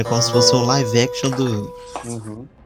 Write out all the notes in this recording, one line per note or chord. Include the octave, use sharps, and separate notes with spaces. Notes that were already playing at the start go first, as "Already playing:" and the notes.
A#2
B4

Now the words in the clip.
É como se fosse um live action do, uhum.